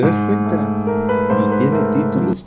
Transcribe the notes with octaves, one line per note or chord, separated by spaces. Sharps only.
G#2
A3
A3 A#4
B4
G#2 C5
B4
A3 A#4
F3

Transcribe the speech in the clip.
das cuenta, y tiene títulos